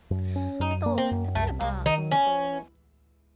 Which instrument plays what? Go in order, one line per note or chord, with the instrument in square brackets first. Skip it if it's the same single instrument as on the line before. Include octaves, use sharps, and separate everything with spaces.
[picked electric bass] F#2
C#4
[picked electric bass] F#2 [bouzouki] D#4
[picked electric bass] A#3
[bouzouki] C4
[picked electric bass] F#2
[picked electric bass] C2 [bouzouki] A3
[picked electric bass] C2 [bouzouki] A#3
[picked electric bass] D#3 [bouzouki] D#4
[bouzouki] C#4